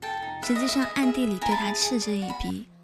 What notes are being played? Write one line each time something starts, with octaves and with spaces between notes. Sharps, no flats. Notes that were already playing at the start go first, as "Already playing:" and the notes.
A4 G5 A5
D#4
B4 E5
D#5
E4
E5
G#4 D#5
G#4 E5
B4
E4 G#5 A#5
A5 B5
G#4
G#4
D5
F#4
B5